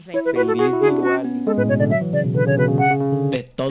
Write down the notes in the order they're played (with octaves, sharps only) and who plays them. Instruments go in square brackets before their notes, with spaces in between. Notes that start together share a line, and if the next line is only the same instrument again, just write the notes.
[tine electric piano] E4 [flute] C#5
[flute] B4
[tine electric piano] F#4 [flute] B4
[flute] A4
[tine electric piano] F#4 [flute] G#4
[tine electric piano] E4
[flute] G#4
[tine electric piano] D4
[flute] G#4
[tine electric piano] C#4 [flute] F#4
[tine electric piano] B3
[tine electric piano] G#3 [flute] A4
[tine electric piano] A2 [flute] B4
[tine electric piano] B2 [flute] C#5
[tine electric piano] D3 [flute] D5
[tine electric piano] F#3 [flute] E5
[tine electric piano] E3
[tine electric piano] C#3 [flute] D5
[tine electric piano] B2
[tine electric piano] D3 [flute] B4
[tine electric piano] C#3 [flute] C#5
[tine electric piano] B2 [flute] B4
[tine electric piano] C#3
[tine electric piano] C#3 [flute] F#5
[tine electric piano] C#3
C#3
D3